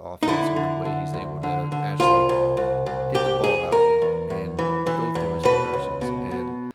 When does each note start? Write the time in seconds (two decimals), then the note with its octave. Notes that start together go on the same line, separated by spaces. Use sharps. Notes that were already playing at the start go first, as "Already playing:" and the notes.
0.23 D#4
0.28 D3 E4
0.56 D3
0.85 D3
1.14 D2
1.43 D3
1.72 D3
2.00 C2 F4
2.29 C2
2.57 C2
2.86 C2
3.14 C2 G4
3.44 C2 G#4
3.72 E2 A#4
4.02 E2
4.30 E2
4.59 E3
4.87 E3
5.15 E2
5.45 B2 B4
5.73 C#2
6.01 B2
6.31 B2